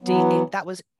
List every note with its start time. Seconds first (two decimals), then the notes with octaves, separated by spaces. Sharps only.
0.02 F#3
0.04 B3
0.07 E3